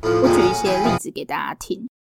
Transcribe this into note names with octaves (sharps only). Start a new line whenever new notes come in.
A2 F3
F2 A#2 D#3 F3 G#3 A3
C#4 F#4
E3 G4 G#4
E2 B2 E3 F3